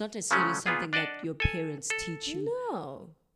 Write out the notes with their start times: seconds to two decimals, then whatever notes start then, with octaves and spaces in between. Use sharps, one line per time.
0.31 C#3 F3 F#3 G#3 A3 C#4
0.66 A#2 B3 F4 G#4
0.93 D4 D5 D#5 F#5 A5
1.40 A4 G#5
1.90 A4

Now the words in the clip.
not necessarily something that your parents teach you. No.